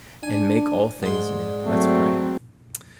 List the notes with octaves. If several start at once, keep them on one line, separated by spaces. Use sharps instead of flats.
D4 G#5
G#2 D5 C6
F#3 A3 C4